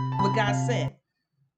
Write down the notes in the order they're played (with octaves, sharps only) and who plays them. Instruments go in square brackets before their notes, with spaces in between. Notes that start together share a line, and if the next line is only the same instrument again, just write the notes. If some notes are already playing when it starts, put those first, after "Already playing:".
Already playing: [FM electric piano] C3 [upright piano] B5
[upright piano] A5
[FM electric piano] C3 [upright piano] B5
[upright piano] B5
[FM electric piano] C3 [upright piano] F5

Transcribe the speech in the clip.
what God said.